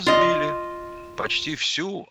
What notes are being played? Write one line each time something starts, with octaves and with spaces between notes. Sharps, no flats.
F4 D#5